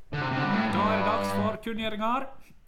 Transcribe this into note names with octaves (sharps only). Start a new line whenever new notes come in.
D3
C3
C3
D3
G2
A2
G2